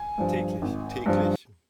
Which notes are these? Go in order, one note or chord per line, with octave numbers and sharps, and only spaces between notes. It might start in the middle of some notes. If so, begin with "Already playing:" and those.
Already playing: G#5
G2 F3
G#1
G2 F3